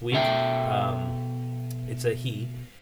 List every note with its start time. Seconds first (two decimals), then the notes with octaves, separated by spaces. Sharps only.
0.12 B2 A4 E5 G5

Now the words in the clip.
week. Um, it's a he.